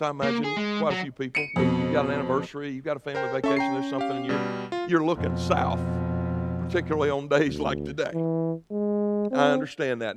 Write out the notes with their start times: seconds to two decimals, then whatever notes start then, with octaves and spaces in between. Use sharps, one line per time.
0.23 A#3
0.44 G#4
0.57 G#3
0.90 F#3
1.35 C#7 D#7
1.56 F2 B2
3.15 A#4 C5 G5
3.44 C#4 A4 E5 C#6
3.57 G5 A#5 C7
3.98 G4 F5
4.29 B2 G3
4.72 F4
5.15 F2 B2
7.47 D2
8.13 E3
8.71 G#3
9.31 C4